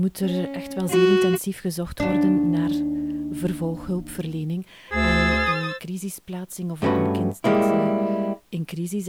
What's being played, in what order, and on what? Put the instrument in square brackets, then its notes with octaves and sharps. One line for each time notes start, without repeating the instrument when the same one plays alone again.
[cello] C#4
F#4
[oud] D#2 D4
[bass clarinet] D2 [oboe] G#4 [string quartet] C5 E6 A6
[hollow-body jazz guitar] G2 A3 C#4 F#4 B4
G3 G#3 A#3 E4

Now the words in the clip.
moet er echt wel zeer intensief gezocht worden naar vervolghulpverlening. En een crisisplaatsing of een, een kind dat uh, in crisis